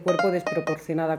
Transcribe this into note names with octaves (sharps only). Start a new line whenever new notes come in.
D#5
F5
D#5
D#5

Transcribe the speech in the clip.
cuerpo desproporcionada